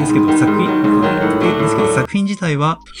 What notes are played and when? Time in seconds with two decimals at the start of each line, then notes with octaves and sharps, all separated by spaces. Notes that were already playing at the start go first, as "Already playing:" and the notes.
Already playing: D#3 B3
0.09 G#2
0.28 D#3 G3 B3
0.47 G#2
0.66 D#3 F#3
0.84 G#2
1.03 D#3 F#3
1.21 A2 F#5
1.41 F#3 A3 D4
1.59 A2
1.78 F#3 A3 D4